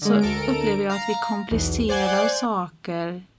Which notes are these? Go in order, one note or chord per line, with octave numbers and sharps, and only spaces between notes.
D3 G#3
D2 A4 A#4 D7
F5 A#5
B1 E2
C5 D5 F#5 G#5 F#6 G6